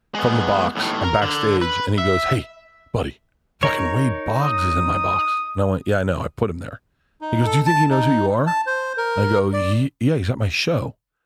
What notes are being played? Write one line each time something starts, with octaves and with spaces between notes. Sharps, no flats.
G#3 B3
B1 A2
A#4
D3
B4
E5
D#4 A#4 C#5
D#6
D#4
A4
A5
D#4
A5
C5
A#4
D5